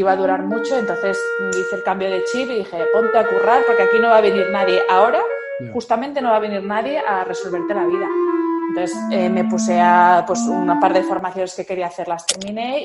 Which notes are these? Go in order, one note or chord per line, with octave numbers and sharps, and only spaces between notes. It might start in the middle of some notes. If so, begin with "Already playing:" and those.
C#4
D4
A#4
A#4
A#4
A4
A#4
A#4
C#5
A#4
A#4
A4
A#4
C#5
A4
A#4
A4
G4
C#5
A4
A#4
A#4
G4
F4
E4
F4
G4
E4
F4
E4
E4
A3
A#3
D4
D4
E4